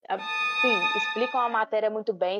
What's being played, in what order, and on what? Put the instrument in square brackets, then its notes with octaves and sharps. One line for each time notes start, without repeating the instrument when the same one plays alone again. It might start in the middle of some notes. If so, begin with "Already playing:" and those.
[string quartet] A5 D#6